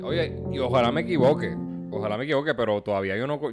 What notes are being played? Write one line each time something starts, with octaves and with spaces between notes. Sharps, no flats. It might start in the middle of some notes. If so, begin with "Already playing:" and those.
Already playing: F#3
F1
F#3
A#2
F3
C4
G3